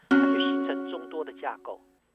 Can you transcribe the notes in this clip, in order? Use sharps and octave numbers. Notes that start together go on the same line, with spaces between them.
C#4 F#4